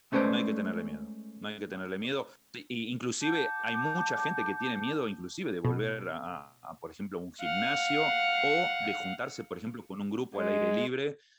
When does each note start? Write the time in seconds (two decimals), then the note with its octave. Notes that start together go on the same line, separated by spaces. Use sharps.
0.12 G#3 A3 C#4 B4 C5 D5
3.22 F#5 A5 D6 G6
5.65 B2
7.42 F5 F#5
10.35 G#3